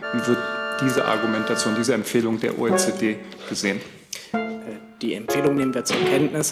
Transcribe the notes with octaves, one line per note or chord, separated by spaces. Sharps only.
A3 D5 F6
G3 F#4 C#5
A3 F5
F4 G#4 C#5
E6
F#4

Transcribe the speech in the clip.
wie wird diese Argumentation, diese Empfehlung der OECD gesehen? Die Empfehlung nehmen wir zur Kenntnis,